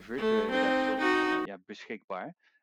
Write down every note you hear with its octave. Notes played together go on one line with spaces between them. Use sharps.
A3
C4 D#4
D#4 F#4